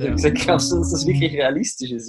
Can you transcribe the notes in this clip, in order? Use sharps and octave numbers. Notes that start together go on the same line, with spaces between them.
E2 D4
C#4
B3
C#4
B2
E2
C#3